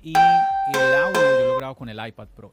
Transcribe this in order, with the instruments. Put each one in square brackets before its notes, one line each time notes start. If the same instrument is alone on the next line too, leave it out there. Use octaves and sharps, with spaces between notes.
[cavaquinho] G5
C5
C5